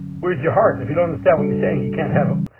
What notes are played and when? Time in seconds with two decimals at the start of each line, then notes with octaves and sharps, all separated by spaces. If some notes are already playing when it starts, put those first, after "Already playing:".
Already playing: D3 F#3 C#4
0.62 A2 G3 C#4
1.37 C#3 G3 D4 F#4 A4
2.12 C#3 E3 G3 C#4